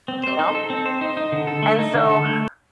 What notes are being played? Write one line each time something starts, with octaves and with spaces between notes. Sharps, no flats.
C4
C5
D#4
A4
C4
C5
D#4
D#4
D3
A4
A3
D#4
D3
A4
A3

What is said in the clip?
totally. know? And so,